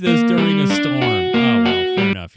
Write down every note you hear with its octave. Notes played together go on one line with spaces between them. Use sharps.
A#3
G3
D4
F#4
A#3
F#4
G3